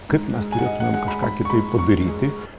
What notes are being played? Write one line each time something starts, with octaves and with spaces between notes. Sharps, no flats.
G#2
G#3
G#5
F#5
G#2 D#5
F#5
G#3 F#5
B5
G#2 B5
C#6
G#3 B5
G#2 C#6
G#3